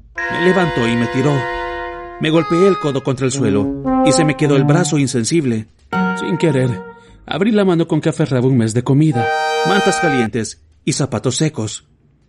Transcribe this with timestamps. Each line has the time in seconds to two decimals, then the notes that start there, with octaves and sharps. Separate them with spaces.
0.18 F4 B4 A#5 G#6 A#6
2.32 G#4 D#6
3.33 C#3
3.85 C4
4.40 D3
5.93 F#3 A#4 F#5
9.15 A#3 A#4 D#5 G5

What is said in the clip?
Me levantó y me tiró. Me golpeé el codo contra el suelo y se me quedó el brazo insensible. Sin querer, abrí la mano con que aferraba un mes de comida, mantas calientes y zapatos secos.